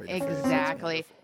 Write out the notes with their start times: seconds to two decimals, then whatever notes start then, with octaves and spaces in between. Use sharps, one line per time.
0.20 C#4
0.44 C4
0.55 C#4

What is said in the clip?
It's Exactly.